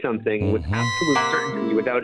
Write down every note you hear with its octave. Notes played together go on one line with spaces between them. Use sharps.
A2
C6 B6
C3 A#3 F#5
G#3 C#4 E4 G#4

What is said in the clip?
something mm-hmm. with absolute certainty without